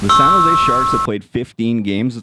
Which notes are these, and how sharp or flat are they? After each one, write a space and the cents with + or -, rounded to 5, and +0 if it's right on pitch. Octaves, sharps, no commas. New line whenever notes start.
C#6 -35 E6 -5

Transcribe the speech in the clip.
The San Jose Sharks have played 15 games.